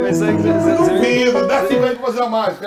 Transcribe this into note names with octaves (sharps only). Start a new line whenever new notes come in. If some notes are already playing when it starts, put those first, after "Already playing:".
Already playing: B3
E3
G#2
E4
E4
F#4
B3
B3
C#5
C#5
B3